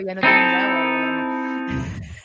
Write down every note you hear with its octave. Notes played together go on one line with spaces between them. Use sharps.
C4 D#4 E4 A4